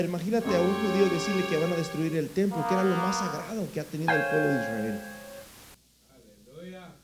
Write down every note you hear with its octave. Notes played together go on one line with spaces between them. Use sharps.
F#2 A3 G4 C#5 C6
A#3 B3
C5 C#5 D#5 F5 G5 G#5